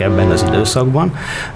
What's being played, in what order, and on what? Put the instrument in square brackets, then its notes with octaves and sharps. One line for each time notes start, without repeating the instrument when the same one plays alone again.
[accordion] A2
[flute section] F#4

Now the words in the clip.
ebben az időszakban,